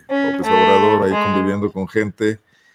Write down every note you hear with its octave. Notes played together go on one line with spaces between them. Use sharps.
C#4
A3
G#3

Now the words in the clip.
López Obrador, ahí conviviendo con gente,